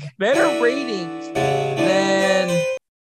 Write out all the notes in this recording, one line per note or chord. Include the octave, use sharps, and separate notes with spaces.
E3 A3 D4 F#4 E5
A1 C#3 G#3 A3 F#5
B2 D3 E3 A3
C4 B4 D5
B4 C5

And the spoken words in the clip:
has better ratings than